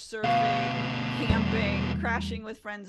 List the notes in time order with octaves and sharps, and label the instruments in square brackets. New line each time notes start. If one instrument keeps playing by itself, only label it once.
[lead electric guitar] D2 B2 [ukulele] F5
[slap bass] E2 G3 A3